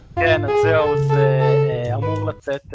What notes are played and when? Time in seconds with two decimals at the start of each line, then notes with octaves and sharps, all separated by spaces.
0.16 F#2 F4
0.27 G#2
0.37 G#2
0.48 G#4
0.63 A2
0.79 A4
0.95 C#3
1.10 A4
1.41 A4
1.72 B2
1.87 A2
2.02 G#2 B4